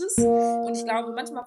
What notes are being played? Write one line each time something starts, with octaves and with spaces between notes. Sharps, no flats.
A#3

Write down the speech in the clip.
es. Und ich glaube, manchmal